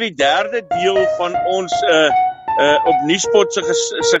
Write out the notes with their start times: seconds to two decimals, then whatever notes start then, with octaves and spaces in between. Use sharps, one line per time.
0.20 C#5
0.71 F5
0.96 D#5
1.34 F5
1.72 F5
2.10 F#5
2.48 A5
2.67 A5
2.86 F#5
3.24 A#4
3.62 A#4
4.00 A#4